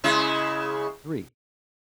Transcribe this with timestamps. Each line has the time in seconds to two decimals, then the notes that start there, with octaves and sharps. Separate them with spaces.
0.04 C#3 G#3 E4